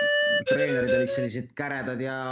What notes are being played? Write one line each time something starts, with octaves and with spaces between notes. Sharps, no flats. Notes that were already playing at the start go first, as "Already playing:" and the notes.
Already playing: D5
C5
C5
B4
C5
C#5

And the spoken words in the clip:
treenerid olid sellised käredad ja